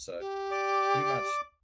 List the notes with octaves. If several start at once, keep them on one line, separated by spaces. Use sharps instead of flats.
G4
D5 D6